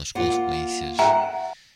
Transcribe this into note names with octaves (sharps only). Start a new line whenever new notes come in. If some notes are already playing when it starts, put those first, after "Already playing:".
A#3 F4 F#5
E5 F#5 G5 A#5